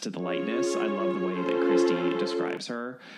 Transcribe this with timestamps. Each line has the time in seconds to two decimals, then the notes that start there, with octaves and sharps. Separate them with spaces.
0.19 C#4 F4 G#4 C#5
1.32 C#4 F4 A4 C5